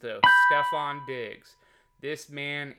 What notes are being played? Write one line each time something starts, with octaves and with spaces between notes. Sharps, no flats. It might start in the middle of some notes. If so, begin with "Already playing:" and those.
B5 G6